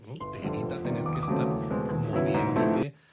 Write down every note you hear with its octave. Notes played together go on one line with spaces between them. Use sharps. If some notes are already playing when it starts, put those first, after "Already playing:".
G1 C6
F2 D3 G3
F2
C3 D#3 G3 B3
D#2 D6
D#6
D6
C#3 F#3 A3 C4
E2
B2 G#3 C4
D#2
C#3 F#3 B3 E4
G#2
F3 A3 C4 E4